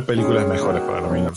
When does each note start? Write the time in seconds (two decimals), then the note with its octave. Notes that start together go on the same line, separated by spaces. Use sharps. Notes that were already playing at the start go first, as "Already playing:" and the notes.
0.17 D#3 G#3 C#4 G#4
0.61 D#3 A#3 D#4 F#4
1.03 B2 F#3 C#4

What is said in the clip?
películas mejores para nominar,